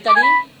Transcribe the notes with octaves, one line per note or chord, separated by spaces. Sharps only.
D6
G#5
B5